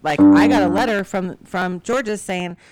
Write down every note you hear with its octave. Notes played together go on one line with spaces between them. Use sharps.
G2